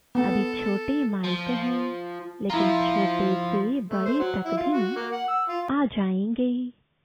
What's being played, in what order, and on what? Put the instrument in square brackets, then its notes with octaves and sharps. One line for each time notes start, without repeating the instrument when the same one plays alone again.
[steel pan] B3 [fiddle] A4
[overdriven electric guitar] F3
[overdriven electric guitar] F3 F4 [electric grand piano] E4 A#5
[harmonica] A3
C5
F#3
E4
F4
F#4
A#3
F#5
E6
F4